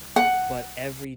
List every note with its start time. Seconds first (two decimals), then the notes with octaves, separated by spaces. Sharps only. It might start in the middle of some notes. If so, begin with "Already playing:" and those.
0.16 F#5